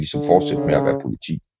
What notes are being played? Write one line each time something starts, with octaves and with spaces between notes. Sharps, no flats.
D3
C#3